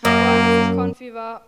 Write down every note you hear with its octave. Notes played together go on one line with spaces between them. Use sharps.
F#2 A#3